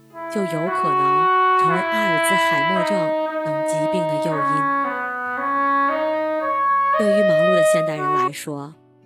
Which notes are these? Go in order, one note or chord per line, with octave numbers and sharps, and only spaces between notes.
E4
F#4
E4
D#4
D#4
C#4
B3
C#4
D#4
C#5
D#5
F#4